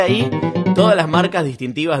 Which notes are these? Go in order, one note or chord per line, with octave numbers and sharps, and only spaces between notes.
B2
C3
D#3
E3
F3
F#3
F3
F3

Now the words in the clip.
ahí todas las marcas distintivas